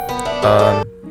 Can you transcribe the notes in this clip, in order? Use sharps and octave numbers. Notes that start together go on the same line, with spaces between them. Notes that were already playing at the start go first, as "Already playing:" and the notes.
Already playing: F#5 G5
B3
D4 E5
G3
A4 D5